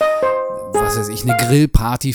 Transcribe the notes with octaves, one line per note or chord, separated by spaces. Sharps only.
D#5
C5
G#4
F5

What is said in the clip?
was weiß ich, eine Grillparty